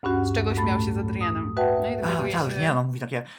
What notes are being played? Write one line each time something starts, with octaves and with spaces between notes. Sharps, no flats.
D2 G2 C#4 F#4 F#5
A2 A3 B5 A6
D#6
F#4 B4 E5 F#5 G5 A5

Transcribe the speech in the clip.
z czego śmiał się z Adrianem. No i A, dowiaduje tak, się... już nie, no mówi takie,